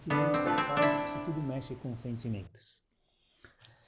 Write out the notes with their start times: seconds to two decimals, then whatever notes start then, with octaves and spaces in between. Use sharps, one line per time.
0.10 D3 B3
0.34 C4
0.46 A3 D4 F4 B4
0.58 C4
0.77 D4
0.82 D3 E4